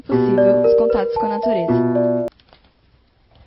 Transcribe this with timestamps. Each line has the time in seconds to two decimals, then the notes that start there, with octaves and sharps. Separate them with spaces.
0.11 B2 G4
0.38 D5
0.64 A#4
0.90 B4
1.16 A5
1.43 E5
1.68 B2 F4
1.95 D5